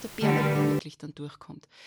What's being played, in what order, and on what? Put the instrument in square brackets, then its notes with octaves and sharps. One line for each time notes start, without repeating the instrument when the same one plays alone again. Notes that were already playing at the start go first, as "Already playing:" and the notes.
[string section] D3 G3 [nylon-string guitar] A3
[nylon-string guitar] B4
D3